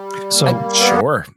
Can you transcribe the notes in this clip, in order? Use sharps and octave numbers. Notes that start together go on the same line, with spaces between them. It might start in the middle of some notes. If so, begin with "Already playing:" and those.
Already playing: G3
A#3
B3